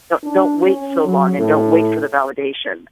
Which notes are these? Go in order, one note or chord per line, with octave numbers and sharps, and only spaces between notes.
D4
C#4
F#3
A2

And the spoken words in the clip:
Don't, don't wait so long and don't wait for the validation.